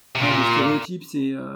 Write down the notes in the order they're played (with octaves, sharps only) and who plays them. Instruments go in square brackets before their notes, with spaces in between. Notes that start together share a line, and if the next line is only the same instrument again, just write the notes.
[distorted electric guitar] C3
A#2